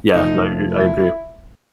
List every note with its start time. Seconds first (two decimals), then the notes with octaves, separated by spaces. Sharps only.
0.14 F2 C3 F3 A3 D#4
0.70 E4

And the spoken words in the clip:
Yeah, no, I, I agree.